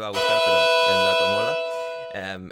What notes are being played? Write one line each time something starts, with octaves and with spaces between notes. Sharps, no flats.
B4 E5